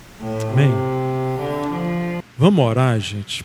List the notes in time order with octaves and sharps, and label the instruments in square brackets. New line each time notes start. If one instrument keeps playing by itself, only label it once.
[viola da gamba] A2
C3
D3
F3